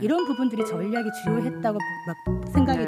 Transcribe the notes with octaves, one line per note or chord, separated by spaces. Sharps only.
B4
A3
F#5
E3
A#5
B1
F2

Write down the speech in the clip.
이런 부분들이 전략이 주요했다고 막 생각이 네.